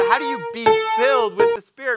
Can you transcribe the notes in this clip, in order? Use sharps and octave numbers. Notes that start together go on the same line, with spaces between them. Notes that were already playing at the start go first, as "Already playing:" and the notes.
Already playing: A#4
A4
A#4